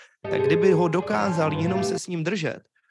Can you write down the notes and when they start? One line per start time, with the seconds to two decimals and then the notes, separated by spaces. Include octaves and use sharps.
0.24 G4 A4 D#5
0.38 G#4 A4 C5
1.00 G#4 D5
1.13 F3 C#4
1.44 G2 B2
1.65 A3 F4 G4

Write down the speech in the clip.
tak kdyby ho dokázal jenom se s ním držet,